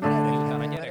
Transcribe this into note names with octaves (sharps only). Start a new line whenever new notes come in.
D3 A3 D4